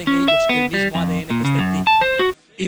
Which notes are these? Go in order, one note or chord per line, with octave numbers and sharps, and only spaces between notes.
C#4
E5
B3
G3
F2
A#2
C#3
F#2
A5
C5
F#4